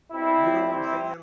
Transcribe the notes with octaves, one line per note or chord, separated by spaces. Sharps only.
B2 G3 C4 E4
A2 G3
C3 G3 C4 E4